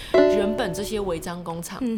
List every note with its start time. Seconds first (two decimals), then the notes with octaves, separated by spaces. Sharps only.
0.14 D4 F#4 E5